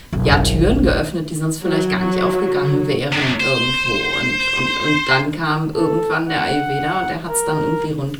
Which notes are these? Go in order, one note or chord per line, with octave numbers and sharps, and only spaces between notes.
F#1 B1
F#3
F#2 C3
C5
A4
F#5
A#4